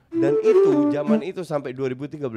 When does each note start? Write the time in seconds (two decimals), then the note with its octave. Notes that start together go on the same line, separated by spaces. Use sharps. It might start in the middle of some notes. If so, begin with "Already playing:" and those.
0.13 E4
0.28 A4
0.43 A4
0.53 F#4
0.58 G4
0.73 D4
1.07 A3